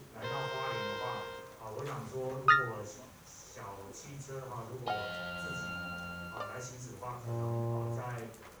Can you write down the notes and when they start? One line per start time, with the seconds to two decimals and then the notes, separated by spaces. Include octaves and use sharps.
0.22 A#4 C5
2.48 D#6 F6 A6 A#6
4.87 F2 D#5 F#5 G#5 F6
6.37 G#3 D5
7.18 A#2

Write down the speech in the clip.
来到花莲的话，啊，我想说如果小汽车哈、如果自己啊来行驶的话，可能啊在